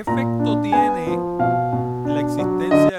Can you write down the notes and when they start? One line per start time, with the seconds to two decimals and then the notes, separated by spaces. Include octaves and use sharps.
0.07 A#2 A#5
0.39 D4
0.72 B3 G#5
1.07 F3
1.39 B2 F5
1.72 B2
2.05 D4
2.39 F#3
2.71 D3 D#5